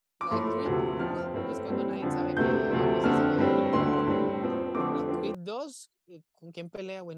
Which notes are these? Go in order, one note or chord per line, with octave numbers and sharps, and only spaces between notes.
D6
A2 F3 A3 C6
D2 C3 F3
F2 F3 C4 F6
A2 A3 C4
A2 G3 C4
F2 D3 F3
D2 C3 A3 C4 G6
D2 C3 F3 A3 C4
F2 D3 A3 C4 F6
A2 G3 C4
D2 D3 A3 C4 C6
A2 G3 C4
F2 F3 C4
F2 D3 A3 C4 D6
F3 C4